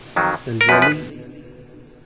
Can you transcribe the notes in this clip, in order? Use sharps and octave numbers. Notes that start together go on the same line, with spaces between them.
F2 D#3 F#3
A#4
F#2 F3 B4
B4